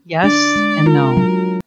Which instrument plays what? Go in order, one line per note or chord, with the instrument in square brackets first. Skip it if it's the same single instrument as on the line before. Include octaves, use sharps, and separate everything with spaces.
[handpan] D4 [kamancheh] D5
[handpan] G#3
[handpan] F4 [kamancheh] A#4
[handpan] F#3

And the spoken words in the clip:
Yes and no.